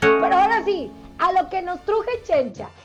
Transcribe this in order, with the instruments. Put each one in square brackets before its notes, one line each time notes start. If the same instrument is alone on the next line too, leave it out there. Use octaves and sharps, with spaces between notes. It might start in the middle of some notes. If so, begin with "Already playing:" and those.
[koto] A3 C#4 C#5 D#5 F#5